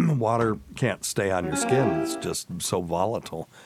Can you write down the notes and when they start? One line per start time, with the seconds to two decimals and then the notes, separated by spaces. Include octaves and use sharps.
1.43 F#3
1.52 C#4
1.61 A#3
1.70 G4
1.79 E4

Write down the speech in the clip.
water can't stay on your skin. It's just so volatile